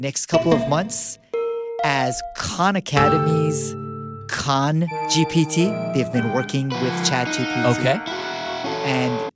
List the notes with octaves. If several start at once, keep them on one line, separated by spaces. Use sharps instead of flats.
E4
A#3
A#4
F5
G#2 C#3 A3 G4 A4 E6
D#3 A5 D7
A#2 F3 G#3 E5
D3 G3 G#3 G5
F3 A3 A#3 B4 F#5
D#4
E4 F#4
C#4 A4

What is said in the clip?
next couple of months, as Khan Academies, Khan GPT, they've been working with ChatGPT. Okay. And